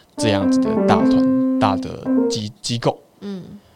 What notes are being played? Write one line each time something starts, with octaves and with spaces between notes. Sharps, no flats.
D4
C4
A3
G3
A3
C4
C4
A#3